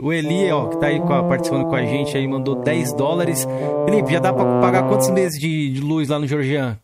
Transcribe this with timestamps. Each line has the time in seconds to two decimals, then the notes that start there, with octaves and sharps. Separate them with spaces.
0.24 D3
0.61 E3
0.98 F3
1.36 E3
1.73 D3
2.11 C3
2.48 B2
2.85 D3
3.23 C3
3.61 D3
3.98 C3
4.35 B2
4.73 C3